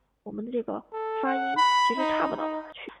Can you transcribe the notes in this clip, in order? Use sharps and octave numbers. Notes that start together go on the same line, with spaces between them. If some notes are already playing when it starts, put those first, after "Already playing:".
A4
F#5
B5
D#4
D#4